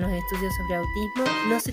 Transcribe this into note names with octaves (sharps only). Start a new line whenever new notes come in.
B5
D#4 C5